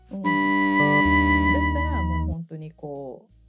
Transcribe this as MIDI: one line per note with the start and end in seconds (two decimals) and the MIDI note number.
0.24 1.84 43
0.24 2.22 83
0.80 1.00 50
1.05 2.33 39